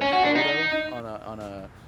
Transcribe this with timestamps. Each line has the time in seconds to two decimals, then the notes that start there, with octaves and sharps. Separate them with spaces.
0.01 C#4
0.13 F#4
0.24 D4
0.35 D#4